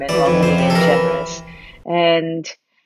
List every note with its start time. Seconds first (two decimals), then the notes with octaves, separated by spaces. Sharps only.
0.09 E3 D5
0.26 F2
0.43 F2 C5
0.59 C3
0.70 A4
0.76 E3 A#4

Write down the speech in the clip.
and mm-hmm. welcoming and generous. And,